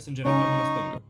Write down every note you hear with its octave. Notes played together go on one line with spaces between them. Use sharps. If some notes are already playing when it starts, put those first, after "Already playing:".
C#3 C#4 D#4 C#6